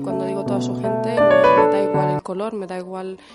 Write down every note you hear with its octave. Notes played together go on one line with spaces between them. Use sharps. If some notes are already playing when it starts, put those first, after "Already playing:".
Already playing: C#3
A3
B2
A3
D4 D5
C#5
B4
D4 A4
D3